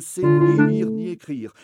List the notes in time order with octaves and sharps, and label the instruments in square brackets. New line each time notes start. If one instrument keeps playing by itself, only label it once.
[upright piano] D3 [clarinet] F4
[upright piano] E4 [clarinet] F4
[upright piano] A3 [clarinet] D4